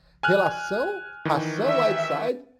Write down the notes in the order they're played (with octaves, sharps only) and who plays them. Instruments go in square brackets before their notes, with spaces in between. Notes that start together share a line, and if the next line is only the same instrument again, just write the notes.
[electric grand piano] G#5 F6 F#6
D#3 E3
[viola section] E5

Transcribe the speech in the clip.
Relação, ração, Whiteside,